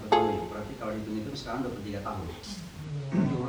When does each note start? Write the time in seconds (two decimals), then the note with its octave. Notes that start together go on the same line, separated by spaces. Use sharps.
0.12 F4 G#4 A4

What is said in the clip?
Kota Nuyo. Berarti kalau dihitung itu sekarang 23 tahun. Cukup